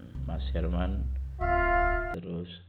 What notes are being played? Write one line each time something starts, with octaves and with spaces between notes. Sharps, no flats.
C2
D1 B1 F4 E5 F5